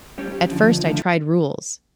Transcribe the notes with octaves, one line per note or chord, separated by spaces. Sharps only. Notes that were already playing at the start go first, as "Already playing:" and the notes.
G3 C#4 G4 C#5
F2 D3 F3
D3 F3 A3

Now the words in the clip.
At first, I tried rules